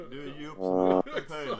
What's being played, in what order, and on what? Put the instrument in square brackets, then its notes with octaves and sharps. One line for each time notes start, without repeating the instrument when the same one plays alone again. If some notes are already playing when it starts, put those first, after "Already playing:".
[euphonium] F#2